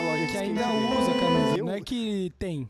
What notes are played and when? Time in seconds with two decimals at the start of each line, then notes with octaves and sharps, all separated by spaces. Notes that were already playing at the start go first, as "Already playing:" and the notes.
Already playing: B3 A4
0.56 A3 B4
0.91 C4
0.96 B3
1.27 B3
1.34 A3